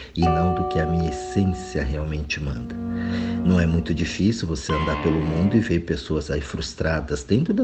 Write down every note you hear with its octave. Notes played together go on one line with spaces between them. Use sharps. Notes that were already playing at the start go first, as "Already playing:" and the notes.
F#4 D5
F#2 A#3
D2 C6